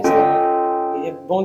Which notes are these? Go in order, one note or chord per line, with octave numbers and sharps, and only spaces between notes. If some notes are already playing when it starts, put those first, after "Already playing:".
C#4 F4 A4 D#5 G5